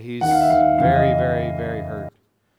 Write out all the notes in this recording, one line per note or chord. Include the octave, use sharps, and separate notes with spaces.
D#2 D#3 F#5
F5
E5
D#2 D#3 F5
F2 C#3 E3 F5
D#5